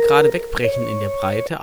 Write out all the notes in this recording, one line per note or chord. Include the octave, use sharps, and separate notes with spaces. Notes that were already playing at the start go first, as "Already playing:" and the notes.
Already playing: A#4
C#5